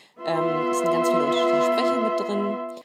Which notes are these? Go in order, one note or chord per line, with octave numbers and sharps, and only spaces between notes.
B3 F4 E5 C6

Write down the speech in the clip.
ähm, es sind ganz viele unterschiedliche Sprecher mit drin